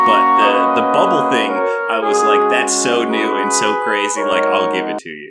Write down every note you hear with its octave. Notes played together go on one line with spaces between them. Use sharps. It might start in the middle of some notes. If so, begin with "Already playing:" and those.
Already playing: A#3 C#4 F#4 A#5 C#6
B4 D#5
A#4 C#5
G#3 C#4 F#4 G#4
G#4 B4
G#3 D#4 F#4 A#4 C#5